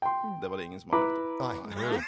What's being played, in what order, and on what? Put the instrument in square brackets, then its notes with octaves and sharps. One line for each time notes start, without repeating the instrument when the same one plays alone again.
[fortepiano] G5 C6
E4 B4 A#5 B5 D6